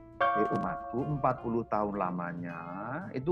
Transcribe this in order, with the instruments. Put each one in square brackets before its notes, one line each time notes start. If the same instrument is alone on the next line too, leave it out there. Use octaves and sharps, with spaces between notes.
[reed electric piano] C#5 F5 C#6 D6 G6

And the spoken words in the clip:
Eh umatku 40 tahun lamanya, itu